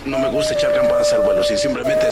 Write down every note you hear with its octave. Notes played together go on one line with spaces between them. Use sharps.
E5
D#5
D5
E5
D#5